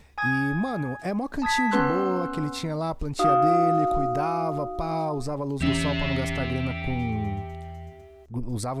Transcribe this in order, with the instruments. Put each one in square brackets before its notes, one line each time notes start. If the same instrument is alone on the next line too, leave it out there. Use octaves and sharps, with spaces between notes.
[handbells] G#5 D#6 G#6
A5 D#6 G#6 B6
B3 C#4 B4 C6 E6 F#6
[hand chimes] D#4 F#4 F5 D#6
[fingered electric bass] E2 C#4 [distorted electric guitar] G4 E5